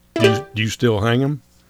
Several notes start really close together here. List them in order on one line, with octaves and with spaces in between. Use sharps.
E4 D5 G4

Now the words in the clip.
Do you do you still hang them?